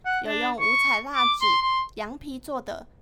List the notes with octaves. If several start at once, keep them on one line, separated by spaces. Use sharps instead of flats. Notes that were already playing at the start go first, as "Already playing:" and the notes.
F#5
D4
C#6
D6
C6
C6